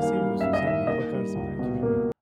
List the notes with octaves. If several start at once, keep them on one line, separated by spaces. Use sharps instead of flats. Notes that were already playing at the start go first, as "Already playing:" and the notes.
Already playing: F#2 D#3 G3 A#3 F5
G3
F#2 E5
D#5
D#3 E5
A#3 D#5
G3
C#2
B2
A#3